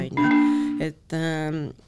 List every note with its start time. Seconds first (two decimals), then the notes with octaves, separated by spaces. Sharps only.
0.17 D4
0.24 A#3
0.31 D4